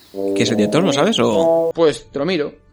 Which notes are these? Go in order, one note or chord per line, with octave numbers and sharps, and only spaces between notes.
G2
G#2
C#3
E3